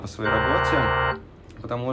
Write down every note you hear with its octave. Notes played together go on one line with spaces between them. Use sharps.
D2 C3 A#4 C5 F#6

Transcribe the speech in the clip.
по своей работе, потому